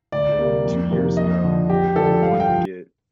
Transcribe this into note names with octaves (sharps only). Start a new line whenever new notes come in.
D2 D5
C3 G3 A#3
F2
C3 D#3 A#3
F2 D#5
D3 F3
F2 G4
D3 F3 A4
G2 F5
G5
F3